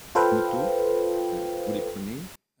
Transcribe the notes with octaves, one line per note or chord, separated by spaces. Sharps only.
F4 A4 B4 C5 F5 G5